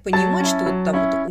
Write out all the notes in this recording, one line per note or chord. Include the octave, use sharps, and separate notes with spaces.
F#3 A5 A6
C#4 E4
F#3
C#4 E4